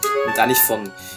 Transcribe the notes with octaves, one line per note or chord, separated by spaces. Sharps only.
G#4
C#5
A5